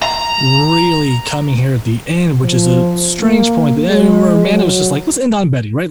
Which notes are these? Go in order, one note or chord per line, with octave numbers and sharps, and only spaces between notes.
A#5
F3
A#3
G#3
F#3